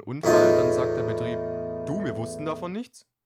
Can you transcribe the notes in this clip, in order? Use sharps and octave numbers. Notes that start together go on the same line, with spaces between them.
E2 A2 D#4 F4